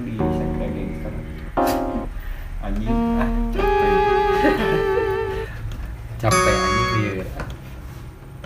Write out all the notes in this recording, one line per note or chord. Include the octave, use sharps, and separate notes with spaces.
D#2 F#3
C4 C#4 D#4 F4 G4
A#3
G4 G#4
G4 A4
F#3 A#3 C#5 C#6 D#6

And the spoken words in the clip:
di sekre gangster anjing ah capek capek anjing dia